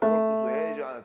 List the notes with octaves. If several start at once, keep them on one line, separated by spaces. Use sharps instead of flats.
A3